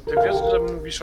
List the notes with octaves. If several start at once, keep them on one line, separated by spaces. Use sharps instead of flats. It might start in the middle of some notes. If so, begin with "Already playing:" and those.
A#4
F5
G4
A#4